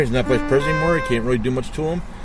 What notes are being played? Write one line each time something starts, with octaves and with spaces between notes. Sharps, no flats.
D4
C5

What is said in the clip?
He's not vice president anymore. He can't really do much to him,